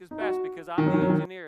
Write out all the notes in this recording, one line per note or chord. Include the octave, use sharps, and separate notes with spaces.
D#4
F#4
D#3
F#3
D#3
F#3
D#3